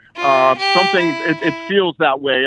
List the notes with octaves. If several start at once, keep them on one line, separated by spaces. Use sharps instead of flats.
F4
G4
E4
E4